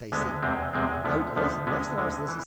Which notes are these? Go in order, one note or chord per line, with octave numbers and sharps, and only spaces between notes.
D2 D3 G#3 B3
E2 C3 G#3 C4
E2 C3 G#3 C4
D2 D3 F3 B3
D2 D3 F3 B3
D2 D3 G#3 B3
D2 D3 G#3 B3
E3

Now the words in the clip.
hy sê nie. Nou luisteraars, dis is